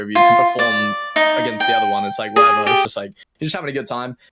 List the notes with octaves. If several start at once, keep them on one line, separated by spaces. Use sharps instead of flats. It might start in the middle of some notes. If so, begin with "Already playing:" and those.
F4
D5
D#4
G5
G#4
G4